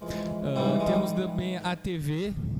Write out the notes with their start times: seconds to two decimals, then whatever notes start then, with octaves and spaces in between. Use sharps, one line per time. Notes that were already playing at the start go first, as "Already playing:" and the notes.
Already playing: F2 E3 G#3
0.56 G#2 E3 G3
0.80 G#3
0.88 G3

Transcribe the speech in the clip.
Ah, temos também a TV